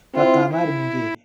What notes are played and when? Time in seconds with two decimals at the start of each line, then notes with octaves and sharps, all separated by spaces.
0.15 C4 E4 F4
0.54 E4